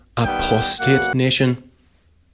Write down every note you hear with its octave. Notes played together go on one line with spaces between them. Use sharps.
D#3 G3 B3 G5
B2 F#3 A#3 F#5